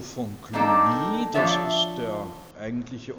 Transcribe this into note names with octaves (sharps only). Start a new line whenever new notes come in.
A#3 C4 D4 D#4 A4
F3 D4 C#5 D5 E5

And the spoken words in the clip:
von Cluny, das ist der eigentliche